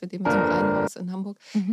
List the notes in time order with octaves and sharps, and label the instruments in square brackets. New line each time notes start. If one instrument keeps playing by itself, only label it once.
[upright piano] G1 F2 D3 A#3 D4 A#4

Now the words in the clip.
Wir leben in so einem Reihenhaus in Hamburg, mhm.